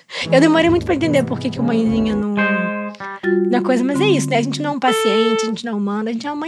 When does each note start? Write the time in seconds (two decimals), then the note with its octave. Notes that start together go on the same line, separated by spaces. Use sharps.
0.23 E3 G#3 C#4
0.63 G#1 D#2
0.99 G#2 C3 E3 G#3 B3
1.56 C#3 F3 G#3 A#3
1.90 G#1 D#2 B3 C#4
2.37 G#3 C5
3.00 G3
3.23 G3 F4 F#4 A6
3.94 D3 C4
4.88 A4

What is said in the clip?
eu demorei muito pra entender por que, que o mãezinha não. Não é coisa, mas é isso, né? A gente não é um paciente, a gente não é humano, a gente é uma